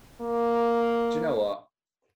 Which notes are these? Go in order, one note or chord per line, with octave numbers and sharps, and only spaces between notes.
A#3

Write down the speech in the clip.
do you know what?